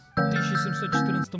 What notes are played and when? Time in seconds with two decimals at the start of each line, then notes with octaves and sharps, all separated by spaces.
0.17 D3 F3 A3 E6 G6
0.36 F6 A6
0.55 E6 G6
0.92 D3 A3 C4 E6 G6